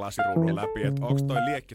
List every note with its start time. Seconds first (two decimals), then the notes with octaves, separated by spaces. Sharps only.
0.19 F5
0.36 E3
0.63 A4
0.83 C#3
1.10 C#3
1.36 F5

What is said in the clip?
lasiruudun läpi, että onko toi liekki,